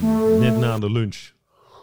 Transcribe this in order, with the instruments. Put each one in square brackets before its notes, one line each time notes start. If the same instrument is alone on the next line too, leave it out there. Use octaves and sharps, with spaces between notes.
[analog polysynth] A3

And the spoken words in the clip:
net na de lunch